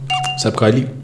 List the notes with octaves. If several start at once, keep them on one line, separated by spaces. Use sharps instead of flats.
F#5 F7
F7